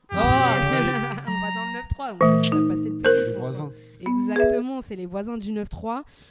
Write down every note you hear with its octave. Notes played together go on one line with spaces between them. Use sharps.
F#2 F3 C4 G4
C#3
F#3 A#5
A#2 E3 A3
D#4
A#4 C5
B3
G#4 B4 E5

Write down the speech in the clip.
Oh. Après, Ah on va dans le 9-3. On a juste à passer le périph. C'est enfin. voisins. Exactement, c'est les voisins du 9-3.